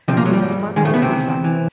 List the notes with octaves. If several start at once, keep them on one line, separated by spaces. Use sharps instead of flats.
C3 F3 C4
A#2 A#3
F#2 F#3
G3
G#2
G#2
G#2 D#3 G#3
A2 A3
D2 B2 B3
C3 C4
E3
E2
E3